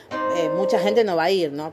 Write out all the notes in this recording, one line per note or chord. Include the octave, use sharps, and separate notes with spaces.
C4 D#4 C5 D5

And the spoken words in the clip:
eh, mucha gente no va a ir, ¿no?